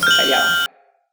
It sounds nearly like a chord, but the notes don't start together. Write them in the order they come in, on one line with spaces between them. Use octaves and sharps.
F6 G6 F#7